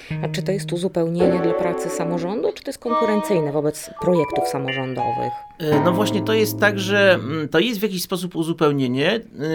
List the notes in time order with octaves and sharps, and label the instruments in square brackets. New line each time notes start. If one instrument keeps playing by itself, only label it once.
[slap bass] D#3
[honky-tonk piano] C4 D4 E4 F#4 A4 C#5
[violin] D#4 [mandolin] D6 F6
[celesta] E5
A4 A5 D6
B5 D7
E4 F4 G#4 D5 E5 F#5
B4
A6 A#6 C7 D7 F7 F#7
[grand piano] G#5
[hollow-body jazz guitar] A2 F3 A3 C4 D#4 G4